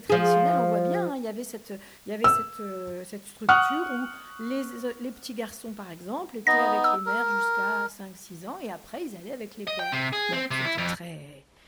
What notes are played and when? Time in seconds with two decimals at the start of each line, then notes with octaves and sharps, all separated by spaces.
0.10 F3 G#4
2.24 E6
3.49 F#5 C#6 D#6 F6 F#6
6.47 B3 D#4 A#6
6.84 E6
7.06 A#4
9.67 D#5
9.79 G5
9.92 C3
10.13 G#4
10.33 C4
10.51 C3
10.65 E4
10.78 F2